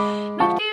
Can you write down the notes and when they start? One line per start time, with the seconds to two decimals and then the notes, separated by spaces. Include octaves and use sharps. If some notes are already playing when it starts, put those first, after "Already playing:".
Already playing: G#3 B5 D6
0.40 F3 A5 C#6